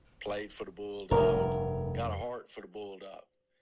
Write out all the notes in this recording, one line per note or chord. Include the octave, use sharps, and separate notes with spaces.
F1 G2 A#4